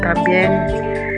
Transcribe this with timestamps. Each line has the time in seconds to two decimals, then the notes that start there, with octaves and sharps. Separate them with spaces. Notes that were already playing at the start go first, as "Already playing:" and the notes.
0.16 A5
0.43 E5
0.72 A4